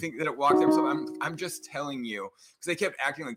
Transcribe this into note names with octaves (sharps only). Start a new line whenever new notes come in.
D#4 F#4
D#4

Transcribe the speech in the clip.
think that it walked himself i'm, I'm just telling you because they kept acting like